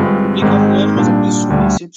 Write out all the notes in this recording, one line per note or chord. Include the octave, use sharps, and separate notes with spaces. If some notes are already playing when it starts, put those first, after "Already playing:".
Already playing: G2 D3 G#3 C4 F4
G#2 D#3 G#3 C4
A#2 G3 D4
D2 D3 G3